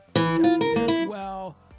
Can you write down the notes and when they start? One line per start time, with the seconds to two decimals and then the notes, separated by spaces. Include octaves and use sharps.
0.16 E3
0.44 F4
0.61 A#4
0.76 A#3
0.88 E4